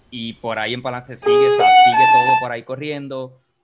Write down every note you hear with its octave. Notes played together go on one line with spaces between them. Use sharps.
G#4
F#5
A5